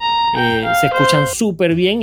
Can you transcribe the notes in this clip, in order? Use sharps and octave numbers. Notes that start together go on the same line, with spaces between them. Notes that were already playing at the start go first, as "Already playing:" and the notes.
Already playing: A#5
G5
F5
C5